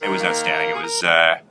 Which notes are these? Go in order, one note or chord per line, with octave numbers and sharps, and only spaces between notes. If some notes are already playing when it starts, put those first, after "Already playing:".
Already playing: D#3 A#4
A#3
D#2
G#4
A#4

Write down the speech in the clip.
it was outstanding. It was uh,